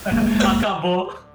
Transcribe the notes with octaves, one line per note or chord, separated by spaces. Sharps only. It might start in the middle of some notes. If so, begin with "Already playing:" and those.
F#1 G#3 A#3